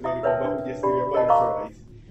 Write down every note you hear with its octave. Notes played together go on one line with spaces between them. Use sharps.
E4 E5 D#6
A#4 B4 C#5 E5 G5 A5
D4
D4 G4 D5 B5
A#4 D#5 A5
A#4 C5 F5 A#5 C#6 D6